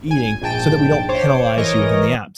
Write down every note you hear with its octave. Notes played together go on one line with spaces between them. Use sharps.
G#1 G#5
A#1 G#2 G5 A5 D7
C5 C#5 D6
E3 A#4 C#5 D#5 A#6